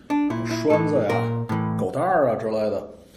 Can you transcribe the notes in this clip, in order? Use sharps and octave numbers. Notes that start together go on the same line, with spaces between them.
D4
A#2 E4
E4
A2 E3 A4
A#2 A#4
A2 E3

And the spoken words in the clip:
栓子呀、狗蛋儿啊之类的，